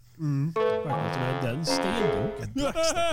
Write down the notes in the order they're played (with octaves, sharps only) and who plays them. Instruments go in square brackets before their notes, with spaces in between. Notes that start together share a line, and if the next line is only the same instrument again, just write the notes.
[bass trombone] A3 [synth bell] A4 [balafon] B4 C#6
[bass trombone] F2 [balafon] D#3 G#5
[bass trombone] F2 [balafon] C#4 [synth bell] C5 A#5 C7
[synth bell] G#4 A4 E5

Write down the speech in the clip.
Faktiskt. Och den, den stendog.